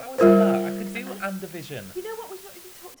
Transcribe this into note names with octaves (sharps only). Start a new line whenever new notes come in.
G3 F4 A#4 C5